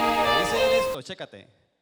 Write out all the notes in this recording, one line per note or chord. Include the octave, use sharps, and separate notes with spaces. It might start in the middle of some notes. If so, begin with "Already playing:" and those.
Already playing: A#3 D#4 G#4
D5
C5